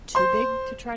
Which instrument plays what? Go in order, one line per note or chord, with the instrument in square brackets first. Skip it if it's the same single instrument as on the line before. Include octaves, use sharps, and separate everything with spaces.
[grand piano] C5 C6